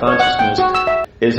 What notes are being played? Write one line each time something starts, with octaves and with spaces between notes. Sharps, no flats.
C#5
F#5
G5
F#4
E6
E5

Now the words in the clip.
consciousness, is